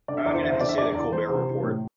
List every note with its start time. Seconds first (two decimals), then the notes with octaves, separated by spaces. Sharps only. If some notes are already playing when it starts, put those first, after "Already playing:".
0.08 D3 D5
0.17 E5
0.26 E2 D5
0.34 C5
0.43 E2 E5
0.51 C5
0.60 D3 D5
0.69 E5
0.77 E2 D5
0.94 E2
1.12 E3 C5
1.30 C3
1.46 E3
1.64 A2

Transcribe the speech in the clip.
I'm going to have to say the Colbert Report.